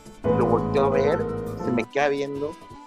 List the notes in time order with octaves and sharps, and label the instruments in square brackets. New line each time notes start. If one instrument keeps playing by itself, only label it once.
[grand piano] A1 G#2 E3 G#3 B3 B4
B4
A#4
A4
A#4
F3 A3 C4 A4